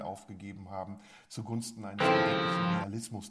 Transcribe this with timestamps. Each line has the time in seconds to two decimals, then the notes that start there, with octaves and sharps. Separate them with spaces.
2.00 D#2 C#3 F3 C4 E4 A4